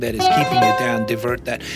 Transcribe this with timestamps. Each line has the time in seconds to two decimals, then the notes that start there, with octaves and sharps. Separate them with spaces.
0.19 F#4
0.30 A3
0.41 C5
0.51 F#4
0.62 C5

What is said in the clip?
that is keeping you down, divert that.